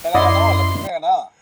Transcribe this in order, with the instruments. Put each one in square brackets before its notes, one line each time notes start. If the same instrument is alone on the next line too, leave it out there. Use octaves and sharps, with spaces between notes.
[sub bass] F#2 [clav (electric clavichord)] E4 D5 D#5 [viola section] C6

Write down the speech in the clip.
Se la ganó, la tiene ganada.